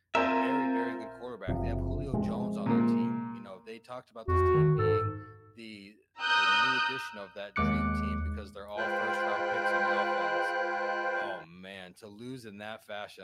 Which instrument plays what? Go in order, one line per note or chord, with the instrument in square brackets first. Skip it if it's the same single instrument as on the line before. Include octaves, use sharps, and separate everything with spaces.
[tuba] C4 [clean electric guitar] F4 C5 E5 [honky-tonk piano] A#4 G#5
[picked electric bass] F#1 C3 F3
C3 F3 G#3
[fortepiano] A#2 A#3
[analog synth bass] F2 [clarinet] F#4
[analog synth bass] D#3
[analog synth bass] G#2 [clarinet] A4
[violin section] A#5 D#6 E6 F#6 G6
[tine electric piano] D#2 G#3 D6 F#6 C#7
[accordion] G#3 F4 B4 C5 G5 F#6